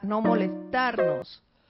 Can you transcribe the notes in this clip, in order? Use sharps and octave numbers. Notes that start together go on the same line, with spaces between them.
F#3 D#4 F4 D5
F#4 C5 D#5